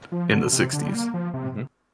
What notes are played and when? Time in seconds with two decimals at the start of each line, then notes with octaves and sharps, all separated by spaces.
0.12 F3
0.32 D3
0.53 C3
0.73 D3
0.88 G3
0.94 A#3
1.14 F3
1.34 C3